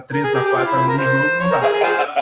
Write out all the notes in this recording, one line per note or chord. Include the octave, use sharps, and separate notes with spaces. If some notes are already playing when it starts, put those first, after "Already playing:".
A#4
G#4
G4
G4
F4
E4
E4
A#4
C5
C#5
A#4
G#4
G#4
F4 G#4 C5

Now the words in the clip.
3, na 4 armando o jogo, não dá.